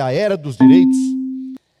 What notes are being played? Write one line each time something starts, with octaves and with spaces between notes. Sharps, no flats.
C4